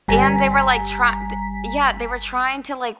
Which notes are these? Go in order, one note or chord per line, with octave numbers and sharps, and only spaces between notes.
G1 G3 G#5 A#5 B6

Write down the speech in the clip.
And they were like trying, yeah, they were trying to like